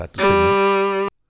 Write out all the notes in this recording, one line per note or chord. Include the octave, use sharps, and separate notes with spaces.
G3